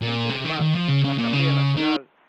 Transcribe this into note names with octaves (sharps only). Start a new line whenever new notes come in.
A#2
C3
D#3
D#3
F3
C#3
C#3
A#2
C#3
D#3